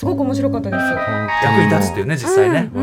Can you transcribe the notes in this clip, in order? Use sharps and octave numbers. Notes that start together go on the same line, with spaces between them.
G#2 C#4
C4 D#5 E5 G5
D#5 B5
G#5 A#5 C#6 D#6
G3 A3